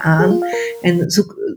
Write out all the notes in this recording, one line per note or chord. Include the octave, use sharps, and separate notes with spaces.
G#4
F4
F5
A#4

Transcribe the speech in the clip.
aan. En zoek,